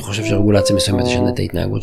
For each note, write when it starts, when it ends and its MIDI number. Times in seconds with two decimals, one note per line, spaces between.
0.22 0.44 64
0.53 0.83 72
0.88 1.31 47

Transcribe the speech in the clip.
חושב שרגולציה מסוימת תשנה את ההתנהגות